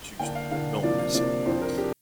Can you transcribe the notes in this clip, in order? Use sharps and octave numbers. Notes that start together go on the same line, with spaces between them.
D3 A#3 D4 G5
F5
D3 A#3 D4 F5
C3 F3 A#3 D4 D5
F5
C3 F3 A#3 D4 D5
F2 F3 D4 C5
A#4
D4 G4